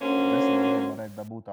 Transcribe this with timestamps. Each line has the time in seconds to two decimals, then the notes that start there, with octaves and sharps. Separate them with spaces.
0.01 D3 F#3 A#3 C#4 C5